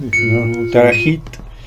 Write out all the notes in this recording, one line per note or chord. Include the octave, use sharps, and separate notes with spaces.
F4 C#7
F4
F4 D#7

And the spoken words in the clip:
Dije, ¿no? no. Tarajit,